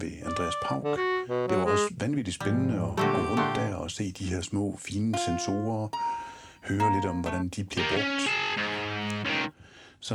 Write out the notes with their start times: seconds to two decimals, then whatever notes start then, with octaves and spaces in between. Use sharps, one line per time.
0.21 D5
0.82 D3
0.97 F#4
1.27 B2
1.48 F#3
1.65 G#3
2.40 G#2 F3 G3 G#3
2.97 A#2 D3 G3 A3 C4 F#4 G4
3.37 D3 A3 F#5 C6
5.13 F4
5.93 A#5
6.80 A#3
7.26 A3
7.77 G4 A#4
7.97 C#4
8.27 G#4 A5
8.57 G#2
9.25 C#2 D#3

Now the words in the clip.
ved Andreas Pauk. Det var også vanvittigt spændende at gå rundt der og se de her små, fine sensorer, høre lidt om, hvordan de bliver brugt. Så